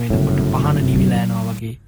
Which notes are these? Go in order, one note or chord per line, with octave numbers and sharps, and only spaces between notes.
G1 F#2 A2 C#3
F#3 E4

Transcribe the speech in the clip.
වෙනකොට පහන නිවිලෑනවා වගේ